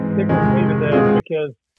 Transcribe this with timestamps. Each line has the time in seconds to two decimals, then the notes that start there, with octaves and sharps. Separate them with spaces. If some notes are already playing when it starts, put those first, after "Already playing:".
Already playing: G#2 E3 G#3 C4
0.29 F2 C3 D#3 G#3
0.91 B2 G#3 C4 F4 G#4